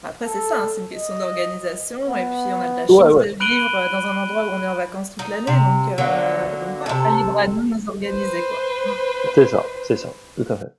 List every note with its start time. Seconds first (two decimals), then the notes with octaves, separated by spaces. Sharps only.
0.23 A4
0.93 D#5
2.07 B3
3.40 B5 F#6 D7 D#7 F#7 G7
5.19 D#4
5.47 C3
5.98 D3 F#3 A#3 B3
6.86 C3 A4
8.04 B4 C5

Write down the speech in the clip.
Après, c'est ça, hein, c'est une question d'organisation. Et puis, on a de la chance de vivre euh, dans un endroit où on est en vacances toute l'année. Donc, euh, donc ouais, après, libre à nous de nous organiser, quoi. Mm. C'est ça, c'est ça, tout à fait.